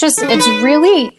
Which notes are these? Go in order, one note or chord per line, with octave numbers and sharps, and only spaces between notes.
A4
C#4
C5
D#4
B4